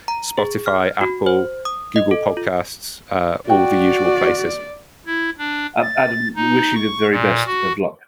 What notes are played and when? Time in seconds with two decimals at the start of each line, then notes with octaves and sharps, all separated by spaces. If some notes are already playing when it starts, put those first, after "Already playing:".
0.08 A#5
0.38 G#4
0.66 F6
1.01 F#4
1.26 C5
1.65 D#6
1.96 D#5
2.11 A4
2.37 F4
3.49 F#4 D5 G5
5.06 E4
5.38 D4
5.82 A6
6.36 D#4
6.75 C#6
7.10 A#2
7.46 F#4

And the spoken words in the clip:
Spotify, Apple, Google Podcasts, uh, all the usual places. Um, Adam, wish you the very best of luck